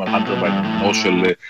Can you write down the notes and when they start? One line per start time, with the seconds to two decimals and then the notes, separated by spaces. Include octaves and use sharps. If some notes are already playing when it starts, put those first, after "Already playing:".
0.07 A2
0.26 B2
0.45 G2
0.64 A2